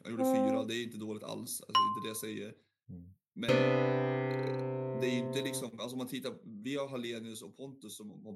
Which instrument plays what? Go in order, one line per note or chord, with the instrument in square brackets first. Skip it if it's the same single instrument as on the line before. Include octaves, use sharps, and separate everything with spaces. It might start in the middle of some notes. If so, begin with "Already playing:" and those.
[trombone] C4
[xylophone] C6
[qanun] C3 B3 D4